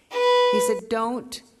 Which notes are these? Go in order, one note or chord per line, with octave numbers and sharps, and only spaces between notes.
B4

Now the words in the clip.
He said, Don't